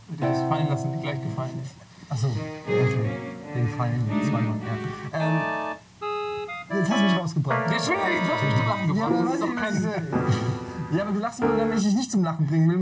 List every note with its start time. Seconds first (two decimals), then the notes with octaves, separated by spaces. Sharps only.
0.21 C3 E4 D5 F#5 G5
2.35 D#3
2.65 G#2 C3 D#3 E3 F#3 G#4
3.03 F#3 A#3 C#4
3.40 D3
4.06 F#3 G#3 A3 D4 D#4
4.60 G#3 F#4 G4
5.20 A3 D#4 D5 G#5 A5 D6
6.02 G#4 D#6 E6
6.48 F5 D#6
6.70 E4 D5
6.91 C#4 E4 D5 G#5 B5 C#6
7.50 A3 A#3 A#4 B4 C#5 D5
7.95 D#4 B5
9.07 E3 F3
9.57 F#6
10.13 F2 B2 G3
11.42 D2 A3 A#4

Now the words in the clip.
Weil dir das fallen lassen nicht gleich gefallen ist. Achso, ja okay, wegen Fallen zweimal, ja. Ähm, jetzt hast du mich rausgebracht. Entschuldigung, du hast mich zum Lachen gebracht. aber das ist doch kein, Ja, aber du lachst immer nur dann, wenn ich dich nicht zum Lachen bringen will.